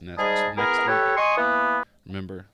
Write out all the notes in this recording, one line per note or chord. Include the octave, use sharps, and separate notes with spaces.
G#2 G3 G#4 D#5 A5
B3 E4 G#4 A#4
G4 A4 B4 C#5
D#5 G#5 C6 C#6 D#6
E3 A#3 B3